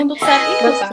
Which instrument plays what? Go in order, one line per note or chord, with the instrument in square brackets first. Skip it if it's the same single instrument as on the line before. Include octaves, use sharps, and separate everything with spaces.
[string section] B4 D#5 [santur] G#5 E6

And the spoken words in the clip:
untuk saat itu terus, kan.